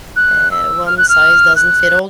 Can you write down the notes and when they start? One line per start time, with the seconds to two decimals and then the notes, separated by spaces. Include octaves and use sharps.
0.16 F#6
0.51 E6
0.86 F6
0.98 F#6
1.09 F6
1.56 F#6